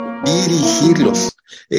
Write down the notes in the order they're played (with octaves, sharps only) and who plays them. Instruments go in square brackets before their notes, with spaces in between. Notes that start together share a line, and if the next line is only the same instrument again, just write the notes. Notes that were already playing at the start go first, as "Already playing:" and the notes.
Already playing: [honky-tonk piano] A#3 [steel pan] C#5
[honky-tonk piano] B3 [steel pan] C#4
[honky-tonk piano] A#3 [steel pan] E4
[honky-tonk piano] F#3
[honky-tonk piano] F#3 [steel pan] A#3